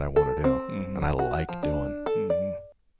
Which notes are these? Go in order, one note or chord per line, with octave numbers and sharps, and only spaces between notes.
A4
C4
F#4
F3
D4
A4
D5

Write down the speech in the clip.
I want to do, Mm-hmm. and I like doing. Mm-hmm.